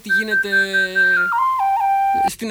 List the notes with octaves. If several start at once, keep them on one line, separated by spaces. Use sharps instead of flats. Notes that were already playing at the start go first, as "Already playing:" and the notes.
G6
G6
G6
G6
G6
F6
A#5
C6
G5
A#5
G5